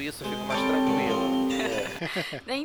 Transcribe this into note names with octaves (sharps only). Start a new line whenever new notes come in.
G#3
G3 C4 A4 C#5 D6
C2 G#2 D#3
F3 C4
F5 A5 A#5
B4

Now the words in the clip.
isso, eu fico mais tranquilo, né? Nem